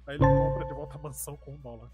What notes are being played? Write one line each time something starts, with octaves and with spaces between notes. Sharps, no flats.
G#1 C#3 C5 A5